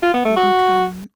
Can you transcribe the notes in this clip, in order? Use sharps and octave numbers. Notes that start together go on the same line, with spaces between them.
F4
B3
A3
F#4